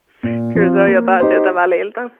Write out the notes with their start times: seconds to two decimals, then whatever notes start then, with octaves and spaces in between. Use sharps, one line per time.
0.23 A#2
0.55 F3 C4 F4
0.88 A#3
1.20 D#4 G4 C5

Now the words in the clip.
Kyllä se on jotain siltä väliltä.